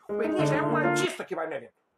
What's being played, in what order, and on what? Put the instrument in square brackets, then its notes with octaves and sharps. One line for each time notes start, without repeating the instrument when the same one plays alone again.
[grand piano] G#3
D#4
D3
D3
A#3
F4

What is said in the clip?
Peninha já é um artista que vai no evento.